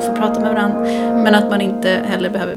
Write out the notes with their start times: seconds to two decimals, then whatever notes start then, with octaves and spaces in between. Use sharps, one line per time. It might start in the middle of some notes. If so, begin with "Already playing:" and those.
Already playing: A#2 F3 C#4 D#4 F4
0.13 G#3 G#4
0.41 G#3 G#4
0.69 A#2 F4
0.97 F3 D#4
1.25 G#3
1.53 F3
1.81 A#2